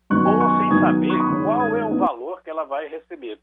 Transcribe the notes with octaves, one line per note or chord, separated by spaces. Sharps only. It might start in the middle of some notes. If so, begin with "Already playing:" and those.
F#2 D#3 B3 C#6 F#6
D#5 G#5
C#6 F#6
F#2 D#3 B3 D#4 D#6 G#6
C#6 F#6
B5 D#6
D#3 G#3 C#4
D#6 G#6
B3 D#4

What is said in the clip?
ou sem saber qual é o valor que ela vai receber.